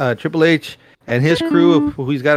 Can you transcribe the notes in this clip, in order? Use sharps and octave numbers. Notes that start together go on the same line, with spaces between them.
B4
E4
D4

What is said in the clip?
uh, Triple H and his crew who he's got